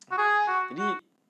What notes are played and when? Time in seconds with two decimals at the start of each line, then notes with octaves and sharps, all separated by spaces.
0.12 F#4
0.18 G#4
0.48 F#4
0.79 F#4